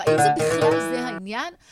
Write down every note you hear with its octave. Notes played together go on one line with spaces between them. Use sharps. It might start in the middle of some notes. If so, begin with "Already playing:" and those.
D#3
D3
D#3
E3
D#3
E3